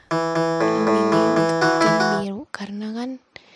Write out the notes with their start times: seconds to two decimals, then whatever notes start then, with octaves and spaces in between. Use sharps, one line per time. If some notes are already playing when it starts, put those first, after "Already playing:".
0.11 E3
0.35 E3
0.61 A2
0.87 A2
1.12 E3
1.36 E3
1.62 E3 F#4
1.81 E4
1.86 E3
2.00 F#4